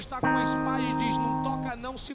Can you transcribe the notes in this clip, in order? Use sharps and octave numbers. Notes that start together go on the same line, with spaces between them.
D#3 C4 D#4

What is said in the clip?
está com a espada e diz: Não toca, não, se